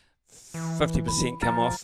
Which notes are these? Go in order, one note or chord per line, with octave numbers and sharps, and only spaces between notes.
E3
B5
F3 A#5 F6 A6